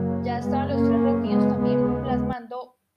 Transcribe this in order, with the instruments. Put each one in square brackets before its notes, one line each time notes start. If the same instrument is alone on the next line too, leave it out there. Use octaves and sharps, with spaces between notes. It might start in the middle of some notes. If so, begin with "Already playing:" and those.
Already playing: [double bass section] F#2 C#3 F#3 A#3
F#2 C#3 G#3 B3
A#3 C#4
F#2 C#3
G#3 B3
D#2 C#3 G#3 B3